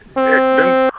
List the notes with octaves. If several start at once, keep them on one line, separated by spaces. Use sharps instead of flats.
C4